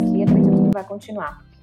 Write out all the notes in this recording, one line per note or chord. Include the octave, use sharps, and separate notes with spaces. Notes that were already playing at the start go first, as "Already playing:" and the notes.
Already playing: F#3 A#3 D#4
E3 G3 B3